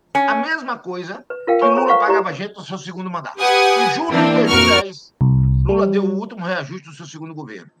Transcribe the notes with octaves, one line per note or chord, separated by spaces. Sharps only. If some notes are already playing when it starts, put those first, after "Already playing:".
C#4
B4
F4 A#4 F5 G5
B4 C#5 G#5 B5 C#6
G#4 A4 C5 A#5
B4 F5 F#5 C#6
E4 G4 D5 A#5
G4 B4 F#5 G#5 D#6
E3 A#3 C4 D4
F2 A#2 F#4 A#4 C#6 F6
C2
G3